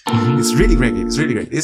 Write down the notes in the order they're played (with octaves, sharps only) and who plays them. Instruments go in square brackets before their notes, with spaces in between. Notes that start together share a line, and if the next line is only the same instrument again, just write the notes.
[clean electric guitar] A#3 D4 F4 A4 A#4 A5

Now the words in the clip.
Mhm. It's really great. It's really great.